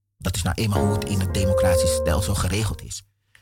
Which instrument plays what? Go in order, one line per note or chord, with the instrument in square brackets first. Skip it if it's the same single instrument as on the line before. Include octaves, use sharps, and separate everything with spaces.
[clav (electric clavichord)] C#2 [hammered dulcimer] A#3
[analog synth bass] D#2 [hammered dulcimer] C5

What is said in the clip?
Dat is nou eenmaal hoe het in het democratisch stelsel geregeld is.